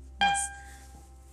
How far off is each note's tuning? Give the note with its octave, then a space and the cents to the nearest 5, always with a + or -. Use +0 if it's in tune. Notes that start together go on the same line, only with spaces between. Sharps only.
G5 +30